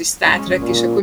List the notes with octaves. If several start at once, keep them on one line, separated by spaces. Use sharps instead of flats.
G#3 C#4
A#2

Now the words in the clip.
is Star Trek, és akkor